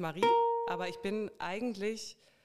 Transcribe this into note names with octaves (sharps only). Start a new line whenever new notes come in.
A#4